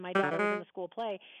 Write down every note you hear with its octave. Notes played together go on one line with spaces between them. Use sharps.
G3
D3
E3
G#3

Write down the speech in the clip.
my daughter was in the school play,